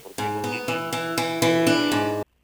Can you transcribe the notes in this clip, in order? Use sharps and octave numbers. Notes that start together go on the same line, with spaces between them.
G#2
B3
E3
E3
E3
E3
D4
G#2